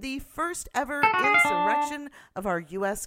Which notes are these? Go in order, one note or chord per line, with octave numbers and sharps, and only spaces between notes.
A4
F#4
G#4
F5
D4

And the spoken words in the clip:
the first ever insurrection of our U.S.